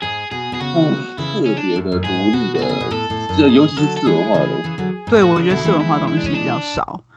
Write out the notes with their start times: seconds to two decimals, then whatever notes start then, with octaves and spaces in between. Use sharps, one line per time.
0.02 G#2 G#4
0.31 B2 G#4
0.52 B2 G#4
0.60 C#3 F#4
1.17 C#3 E3 E4
1.46 C#4
1.57 D4
1.76 F#2
1.92 F#2
2.04 G#2 G#4
2.33 B2 F#4
2.55 F#4
2.59 D3 G#4
2.69 C#3
2.80 B2
2.91 A2 A4
3.10 A2
3.29 F#2
3.49 G#2 G#4
3.77 D3 F#3 A4
3.97 A4
4.06 E3 G#3 G#4
4.34 C#3 E3
4.64 C#3 E3
4.78 D3 F#3
5.07 G#2
5.16 B2
5.21 A2 F#4
5.36 C#3 D4
5.50 B2 D3 E4
5.64 E3 G#3
5.80 E4
6.07 E4
6.17 D4
6.26 C#4
6.34 D4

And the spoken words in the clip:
啊，特别的独立的，这尤其是次文化的东西。对，我觉得次文化东西比较少。